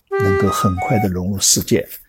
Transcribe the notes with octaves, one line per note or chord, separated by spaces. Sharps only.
G4
D#6
F#5